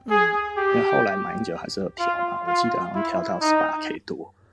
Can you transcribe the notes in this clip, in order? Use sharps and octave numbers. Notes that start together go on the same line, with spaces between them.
G#4
G4
F4
F4
E4
D#4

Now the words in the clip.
嗯，因为后来马英九还是有调嘛，我记得好像调到十八 K 多。